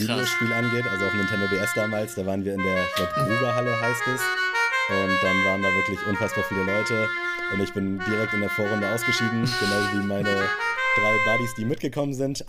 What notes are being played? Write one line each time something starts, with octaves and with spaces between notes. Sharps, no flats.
F#4
F4
F4
F4
F4
F4
C5
C#5
D#5
D#5
C#5
D#5
C#5
A#4
G#4
F#4
F#4
A#4
C5
C#5
C#5
C5
C5
G#4
A#4
C#5
A#4
F4
F#4
F4
F4
F4
F#4
F4
F4
F#4
F#4
F#4
F#4
G#4
A#4
C5